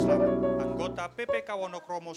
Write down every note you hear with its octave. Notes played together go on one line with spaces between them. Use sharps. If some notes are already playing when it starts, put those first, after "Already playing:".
Already playing: B1 B2 G3 C#4 E4
D5
D5
C#5
C#5
C#5